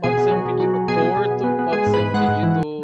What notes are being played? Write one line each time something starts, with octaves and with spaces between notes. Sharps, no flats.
B2 G#4
B2
F#3
B2
F#3
F#3
B2 G#4
B3
B2
B2
B3
B3
G#3 G#4
G#2
B4
G#2
G#3 F#5
G#2
E3